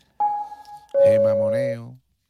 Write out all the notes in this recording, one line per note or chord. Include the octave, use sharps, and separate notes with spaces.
G#5
C#5